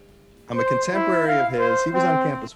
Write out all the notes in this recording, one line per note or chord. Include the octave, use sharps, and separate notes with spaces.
C5
E4
F5
C5
C4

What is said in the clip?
I'm a contemporary of his. He was on campus